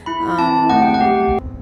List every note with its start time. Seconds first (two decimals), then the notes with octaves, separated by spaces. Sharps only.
0.06 E4 B5
0.38 C4 A5
0.69 A3 F#5
0.82 G5
0.94 F#5
1.01 G4